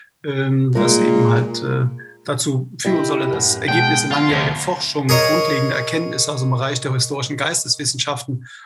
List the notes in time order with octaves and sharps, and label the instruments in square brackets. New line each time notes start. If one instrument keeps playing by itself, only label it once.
[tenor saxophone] A#2 [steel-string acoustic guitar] G#3 A#4
[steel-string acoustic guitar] E4 G4 D#5
F#2 A2
[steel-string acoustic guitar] B2 G#3 [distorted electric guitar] G5
[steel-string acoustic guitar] D3 F3 [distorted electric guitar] F4
[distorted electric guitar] D2
[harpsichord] G#4 A#4 C#5 D#5